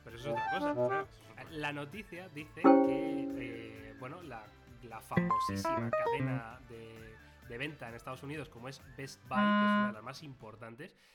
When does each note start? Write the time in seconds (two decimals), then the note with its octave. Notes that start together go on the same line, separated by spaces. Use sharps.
0.21 A#2
0.35 A5
0.46 G5
0.59 D4
0.73 B2
0.89 G4
2.64 C#4 E4 G4 C5 C#5 G5
5.17 F3
5.31 C6
5.49 G2
5.65 E4
5.77 A#2
5.93 D#5
6.06 A#4
6.20 C3
9.36 G#3